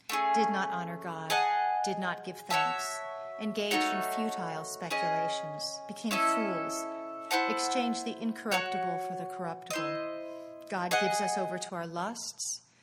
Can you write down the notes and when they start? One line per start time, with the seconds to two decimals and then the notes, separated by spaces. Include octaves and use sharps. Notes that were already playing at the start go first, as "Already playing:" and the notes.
0.09 A3 C#4 G#4
1.30 G#4 D#5 F#5 A5
2.50 F#4 C#5 E5 A5
3.71 A3 D#4 F#4 C#5
4.90 C#4 G#4 D#5
6.11 C#4 E4 A4 D#5
7.31 E4 C5 F#5 A5
8.51 F#4 C#5 F#5
9.70 E4 C5 D#5
10.91 G#4 D#5 F#5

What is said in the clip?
Did not honor God, did not give thanks, engaged in futile speculations, became fools, exchanged the incorruptible for the corruptible. God gives us over to our lusts,